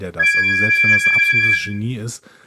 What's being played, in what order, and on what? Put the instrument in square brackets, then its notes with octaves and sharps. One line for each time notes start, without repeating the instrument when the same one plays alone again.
[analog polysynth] G#6 D7